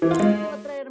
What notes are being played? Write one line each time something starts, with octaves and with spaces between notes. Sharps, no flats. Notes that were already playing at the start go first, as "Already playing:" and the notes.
E3
F4
G#3